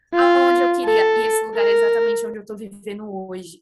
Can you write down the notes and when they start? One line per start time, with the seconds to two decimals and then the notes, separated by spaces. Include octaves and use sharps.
0.15 F4
0.85 A4
1.56 A#4